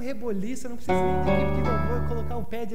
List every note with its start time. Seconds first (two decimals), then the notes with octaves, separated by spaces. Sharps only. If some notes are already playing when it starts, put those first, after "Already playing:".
0.89 D2 F#3 F#5
1.27 G3 C#5
1.65 E4 A4